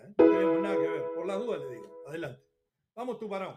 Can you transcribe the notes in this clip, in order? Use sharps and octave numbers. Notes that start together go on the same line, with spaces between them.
E4 G#4 B4